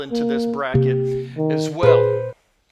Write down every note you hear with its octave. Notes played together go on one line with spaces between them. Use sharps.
A#3
C3 A#3 G4
D#3
A#2 G#4 B4 C5